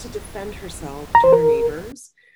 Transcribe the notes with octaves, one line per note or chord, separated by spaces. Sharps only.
A#5
C5
A#4